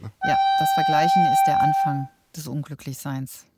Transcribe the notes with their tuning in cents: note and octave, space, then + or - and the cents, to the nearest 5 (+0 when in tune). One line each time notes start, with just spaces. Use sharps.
G5 -10